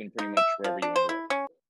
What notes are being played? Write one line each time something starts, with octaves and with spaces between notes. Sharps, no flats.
D#4
E5
F3
D4
C5
E4
C#4